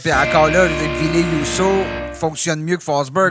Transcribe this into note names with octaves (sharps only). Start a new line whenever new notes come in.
C2 D4 F4 D#5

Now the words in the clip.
Puis encore là, je veux dire, Ville fonctionne mieux que Forsberg.